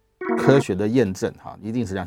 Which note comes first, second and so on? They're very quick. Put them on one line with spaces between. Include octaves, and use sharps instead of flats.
F#4 E4 A#3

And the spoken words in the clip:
科学的验证哈，一定是这样。